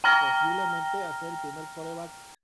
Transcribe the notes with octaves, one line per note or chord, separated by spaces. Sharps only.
G5 A#5 F6 A#6 G7